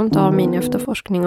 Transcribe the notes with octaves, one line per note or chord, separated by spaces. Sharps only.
D#3
B3
B3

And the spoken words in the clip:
inte av min efterforskning